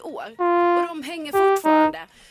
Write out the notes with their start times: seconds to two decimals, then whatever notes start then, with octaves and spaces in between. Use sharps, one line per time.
0.40 F4
1.33 G4
1.65 D#4